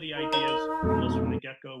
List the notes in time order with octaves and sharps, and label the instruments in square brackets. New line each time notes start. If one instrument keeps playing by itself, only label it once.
[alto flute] D#4 [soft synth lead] A#4
[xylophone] C#5 A#5
F#7
[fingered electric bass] F2 G#2 B2 [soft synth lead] A4